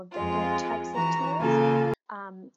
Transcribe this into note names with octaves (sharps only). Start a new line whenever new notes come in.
F2 G#3 F4
E3 F#4 A#5
C#3 A#3 F4 A4 G#5